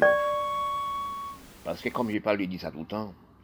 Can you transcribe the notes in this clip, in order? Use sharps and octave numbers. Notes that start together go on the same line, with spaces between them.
D5 C#6